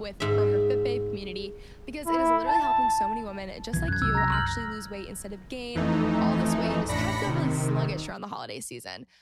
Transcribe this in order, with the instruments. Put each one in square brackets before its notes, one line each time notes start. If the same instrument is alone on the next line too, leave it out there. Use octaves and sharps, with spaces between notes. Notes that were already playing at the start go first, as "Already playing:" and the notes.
[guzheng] G#2 E5
[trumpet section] E4
A5
[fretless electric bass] B1 E3 [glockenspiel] G#6
[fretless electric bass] F#2 [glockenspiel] F#6 G#6
[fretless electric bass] C2 F#2 [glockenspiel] E6
[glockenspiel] A#5 A#6
F6 G6 F#7
[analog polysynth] F2 E3 A3 D#4
A1 D4 B5 A#6 B6 C#7
C3 D#3